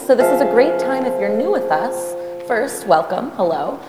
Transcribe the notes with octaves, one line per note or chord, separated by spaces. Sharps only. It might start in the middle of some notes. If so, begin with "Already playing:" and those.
F3 G#4 E5 F5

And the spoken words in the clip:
So, this is a great time if you're new with us. First, welcome, hello.